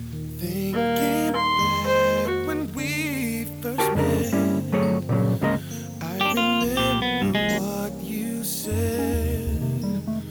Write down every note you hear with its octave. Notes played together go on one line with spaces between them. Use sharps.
A#3
C6
C5
F#4
F#4 G4 A#4 G5 A5
F2 C#3 D4 A#4
G3 C#4 E4
F#3 A3 G#4 C#5
A#2 C#3 F#3
C#2 C#3 G#3 A#3 A#4 D#5
D4 G4
F4
A#2 G4
B3
G2
G#3
F#2
C#4
D#2
D2
C3
G3
A3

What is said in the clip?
Thinking back when we first met, I remember what you said.